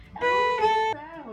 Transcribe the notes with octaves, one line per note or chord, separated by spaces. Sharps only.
B4
A4